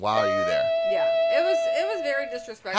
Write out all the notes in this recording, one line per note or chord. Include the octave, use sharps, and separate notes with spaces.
D#5
E5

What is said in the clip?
Why are you there? Yeah, it was. It was very disrespectful.